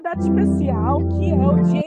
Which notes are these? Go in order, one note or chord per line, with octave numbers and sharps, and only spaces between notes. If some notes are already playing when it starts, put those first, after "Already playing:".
F2 E3 G3
D3 F3 A3